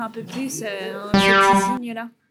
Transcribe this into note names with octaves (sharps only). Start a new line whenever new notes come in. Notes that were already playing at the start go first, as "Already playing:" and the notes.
G3